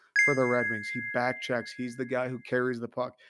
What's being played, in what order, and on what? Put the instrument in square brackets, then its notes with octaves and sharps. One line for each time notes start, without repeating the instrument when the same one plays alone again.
[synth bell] G#6 C7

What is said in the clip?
for the Red Wings. He back checks. He's the guy who carries the puck.